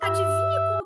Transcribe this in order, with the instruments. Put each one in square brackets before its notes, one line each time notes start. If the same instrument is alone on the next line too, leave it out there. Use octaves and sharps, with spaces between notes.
[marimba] G2 [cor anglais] E5